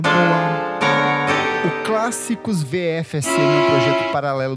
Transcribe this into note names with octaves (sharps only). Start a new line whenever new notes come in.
F3 G#3 D4 A4
D3 B3 A#4 C#5 A#5
D#4 G4 A4 D#5
C#4 E4 F4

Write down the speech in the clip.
boa. O Clássicos VFSM é um projeto paralelo